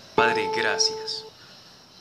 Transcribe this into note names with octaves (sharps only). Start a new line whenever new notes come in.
A4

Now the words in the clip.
Padre, gracias.